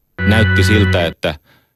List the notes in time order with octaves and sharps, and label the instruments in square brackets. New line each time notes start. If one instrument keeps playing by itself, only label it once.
[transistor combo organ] F#2 B4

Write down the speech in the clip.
näytti siltä, että